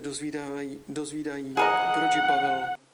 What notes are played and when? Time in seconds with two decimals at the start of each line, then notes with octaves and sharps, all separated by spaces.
1.57 G#4 A#4 D#5 F#5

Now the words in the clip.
dozvídají, dozvídají proč je Pavel